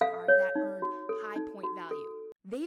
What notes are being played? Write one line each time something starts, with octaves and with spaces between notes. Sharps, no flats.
A4 F5
C#5
D#4
F#4
A4
D#4
F#4
A4